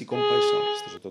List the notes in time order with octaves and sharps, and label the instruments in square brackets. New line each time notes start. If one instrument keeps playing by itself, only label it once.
[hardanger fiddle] G#4